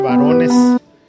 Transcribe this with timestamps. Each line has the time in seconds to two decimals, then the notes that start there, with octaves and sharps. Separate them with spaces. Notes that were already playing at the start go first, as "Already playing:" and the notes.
Already playing: G4
0.09 B3
0.29 B4
0.50 B3